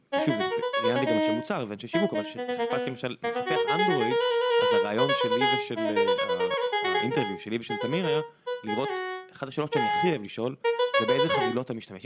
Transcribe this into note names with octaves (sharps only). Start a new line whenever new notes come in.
C#4
D#4
E4
F#4
A#4
B4
C#5
B4
C#4
D#4
E4
D#4
B3
B3
A#3
B3
A#3
B3
F#4
A#4
G#4
G#4
F#4
G#4
A#4
B4
A#4
B4
A#4
B4
A#4
B4
C#5
B4
B4
G#4
E4
D#4
A#4
B4
C#5
B4
A#4
C#5
A#4
B4
G#4
F#4
G#4
A#4
G#4
G#4
B4
B4
A#4
B4
G#4
G#4
F#4
A#4
G#4
A#4
B4
C#5
B4
B4
C#5
G#4
F#4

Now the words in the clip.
שוב, זה- ראיינתי גם אנשי מוצר ואנשי שיווק, אבל כשחיפשתי למשל מפתח אנדרואיד, אז הרעיון שלי ושל אה, האינטרוויו שלי ושל תמיר היה לראות, אחת השאלות שאני הכי אוהב לשאול, זה באיזה חבילות אתה משתמש.